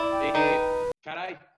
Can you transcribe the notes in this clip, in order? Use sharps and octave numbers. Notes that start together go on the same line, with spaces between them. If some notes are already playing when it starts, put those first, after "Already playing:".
Already playing: E4 D5
G5
D#4 B4